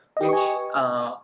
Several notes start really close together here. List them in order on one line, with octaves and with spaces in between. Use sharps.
D#5 G4 B4 C#6 G#5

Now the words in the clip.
which uh,